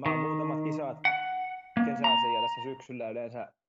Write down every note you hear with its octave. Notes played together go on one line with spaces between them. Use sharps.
D#3
F#5
A#3
A#5